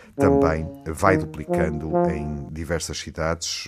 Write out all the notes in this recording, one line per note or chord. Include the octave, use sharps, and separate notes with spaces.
C#3
D#3
F3
F3